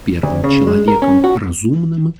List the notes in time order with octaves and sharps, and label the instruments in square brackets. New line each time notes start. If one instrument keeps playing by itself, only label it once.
[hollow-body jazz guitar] D2
C#3
G#3
A#4
C#4
F#4